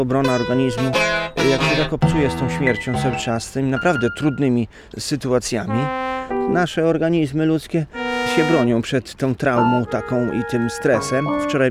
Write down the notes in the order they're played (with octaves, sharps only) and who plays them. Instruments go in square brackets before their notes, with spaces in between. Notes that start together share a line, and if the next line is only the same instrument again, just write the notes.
[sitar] B4
A3
E3 G#3 C5
E3 E4 A#4
C3 D#3 A3
[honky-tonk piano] E2
B6
C#2
E7
F6
F6
[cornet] C4
[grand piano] B3 G4
[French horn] B3 [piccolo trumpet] A#4
[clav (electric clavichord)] C2 E3 A4 [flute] A5 [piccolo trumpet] F6
[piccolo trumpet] G#4 [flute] A#4
[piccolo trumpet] G#5
[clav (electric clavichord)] G1 C#3 [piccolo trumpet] C#6
[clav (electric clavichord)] C2 D5 [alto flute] D4